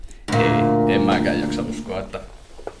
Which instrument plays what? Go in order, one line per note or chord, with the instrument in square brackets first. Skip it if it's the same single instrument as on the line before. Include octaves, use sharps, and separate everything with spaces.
[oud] D2 A#2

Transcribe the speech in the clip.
Ei, en mäkään jaksa uskoa, että